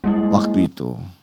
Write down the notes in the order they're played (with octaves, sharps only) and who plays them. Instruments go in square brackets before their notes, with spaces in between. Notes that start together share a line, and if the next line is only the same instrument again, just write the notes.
[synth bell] G3 A#3 E4 [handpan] G#3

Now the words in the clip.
waktu itu.